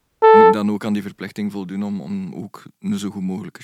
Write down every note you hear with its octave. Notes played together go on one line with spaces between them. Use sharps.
A4